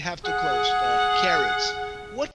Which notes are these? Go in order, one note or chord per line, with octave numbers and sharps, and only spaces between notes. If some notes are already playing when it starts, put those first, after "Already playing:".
G#4 F#5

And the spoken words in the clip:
have to close the carrots. What